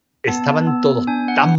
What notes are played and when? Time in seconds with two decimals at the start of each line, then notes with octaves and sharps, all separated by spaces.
0.28 B3 A5
0.67 B3
1.07 D4 G#5
1.28 F#5